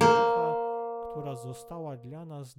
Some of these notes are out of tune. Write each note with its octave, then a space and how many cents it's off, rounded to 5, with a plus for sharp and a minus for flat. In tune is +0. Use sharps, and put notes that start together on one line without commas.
A#3 +0 C5 +10